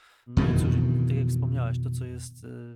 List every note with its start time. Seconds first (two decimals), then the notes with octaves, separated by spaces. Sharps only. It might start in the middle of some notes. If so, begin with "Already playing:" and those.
0.37 F2 B2 D#3 E3